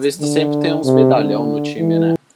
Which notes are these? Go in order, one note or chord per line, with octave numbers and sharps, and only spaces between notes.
D3
C3
D3
E3